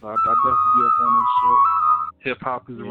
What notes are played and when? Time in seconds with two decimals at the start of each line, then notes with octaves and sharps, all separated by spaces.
0.16 E6
0.27 D#6
0.39 C#6
0.50 D#6
0.80 E6
0.93 D#6
1.05 C#6
1.21 B5
1.35 B5
1.50 C#6
1.65 E6
1.80 D#6